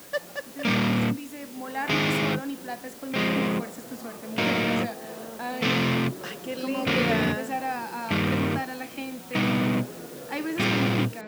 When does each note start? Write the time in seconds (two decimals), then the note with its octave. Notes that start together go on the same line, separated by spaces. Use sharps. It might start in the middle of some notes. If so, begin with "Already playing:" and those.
0.65 A#2 G3 A#3
1.89 D#3 G#3 C4 E4 G#4
3.14 F3 G#3 C4
4.38 A2 F#3 A#3 D#4
5.62 C3 F3 A3
6.87 F2 D3 F#3 A#3
8.11 G2 D#3 G3 A#3
9.35 B2 G3 B3 D#4
10.59 A#2 G3 C4 F4 G#4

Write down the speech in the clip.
Entonces la canción dice, molar no es oro ni plata es colmillo, no fuerces tu suerte mujer. O sea, ay, Ay, qué como que linda. empezar a, a preguntar a la gente. Hay veces que me pica,